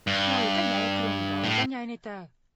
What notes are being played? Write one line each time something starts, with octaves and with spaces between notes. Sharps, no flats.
G2
A2